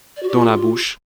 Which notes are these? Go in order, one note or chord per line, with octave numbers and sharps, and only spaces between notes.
D5
F#4
G4
F4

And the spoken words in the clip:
dans la bouche,